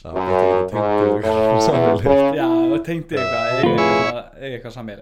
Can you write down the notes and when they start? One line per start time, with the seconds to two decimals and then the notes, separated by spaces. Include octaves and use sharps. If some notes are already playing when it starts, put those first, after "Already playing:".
0.14 F#2
0.73 G#2
1.24 A2
1.71 E2
2.05 C#3
2.40 E4
3.17 E5
3.48 B2
3.63 F2 A2 D3 F4 B4
3.78 E4 G#4 C#5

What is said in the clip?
Já, gott að geta tengt yfir eitthvað svona sammeilegt Já, og tengdi eitthvað, eiga eitthvað svona eiga eitthvað